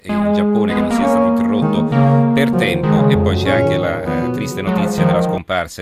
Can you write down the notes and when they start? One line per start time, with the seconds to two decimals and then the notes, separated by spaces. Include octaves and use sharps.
0.09 G#3
0.70 G#3 B3
0.90 A#3
1.01 C#4
1.61 D#3 G#3
1.77 A#3
1.91 C#3 A#3
2.53 F3 F#3
2.64 F3
2.73 D#3
2.83 D#3 G#3
2.99 C#3
3.15 F2
3.30 F#2
3.44 G#2 C#4
3.55 A#2
3.65 D#3
4.06 F3 B3
4.21 B2
4.36 C#3
4.52 F#3
4.67 F#3 G#3
4.77 F3
4.98 D#3 F3